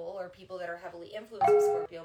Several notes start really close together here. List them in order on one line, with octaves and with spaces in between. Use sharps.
G5 F5 G#4